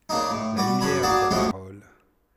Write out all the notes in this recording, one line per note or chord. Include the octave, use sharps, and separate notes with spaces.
C#3 A#3 D4 D#4
A2
G3 F#4 D5
F#2 D4 C#5 B5
A#3 F#4 G#4 D5 G#5 A5
A2 F3 G3 G#3 C#4 F#4